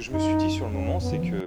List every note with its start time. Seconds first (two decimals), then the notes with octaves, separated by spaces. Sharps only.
0.13 F#2 D#4
0.71 F2 C#4
0.87 F2
1.01 F#2 B3
1.12 D#3
1.21 F3